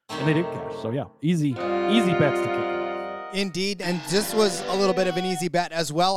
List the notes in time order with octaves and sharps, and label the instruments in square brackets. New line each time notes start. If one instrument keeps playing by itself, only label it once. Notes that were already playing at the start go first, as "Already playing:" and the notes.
[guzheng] F#2 C3 D#3 A3 C4
[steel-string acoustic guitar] F2 G3 [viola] F4 [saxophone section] A#4 D#5 F#5
[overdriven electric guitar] D#3 A5
F2
G3 F4
G3 B3
B3
F#4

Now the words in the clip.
and they did cash. So yeah, easy easy bets to kick it off. Indeed, and this was a little bit of an easy bet as well.